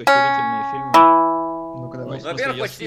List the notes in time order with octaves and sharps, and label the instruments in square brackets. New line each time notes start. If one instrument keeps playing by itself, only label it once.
[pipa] C#4
E3